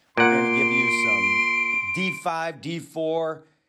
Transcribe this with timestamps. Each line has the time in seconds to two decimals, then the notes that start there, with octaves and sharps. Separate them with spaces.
0.17 A#2 F#5 C6 D7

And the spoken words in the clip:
We're going to give you some D5, D4